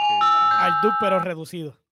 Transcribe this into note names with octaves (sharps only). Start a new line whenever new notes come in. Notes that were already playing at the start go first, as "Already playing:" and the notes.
Already playing: G#5 F7
E6
G6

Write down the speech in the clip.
que o Al. Duke, pero reducido.